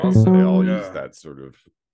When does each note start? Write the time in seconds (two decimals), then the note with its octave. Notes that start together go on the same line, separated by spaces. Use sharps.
0.04 F#3
0.15 A2
0.27 F#3